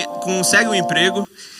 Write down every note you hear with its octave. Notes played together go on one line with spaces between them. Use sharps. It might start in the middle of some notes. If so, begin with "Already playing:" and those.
Already playing: D4 F4
F3 C4
A#2 D4
F3
F3
A#2
A#2